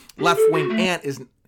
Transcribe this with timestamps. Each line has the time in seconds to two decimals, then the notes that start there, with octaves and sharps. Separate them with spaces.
0.19 G4
0.36 A4
0.53 F#4
0.70 A3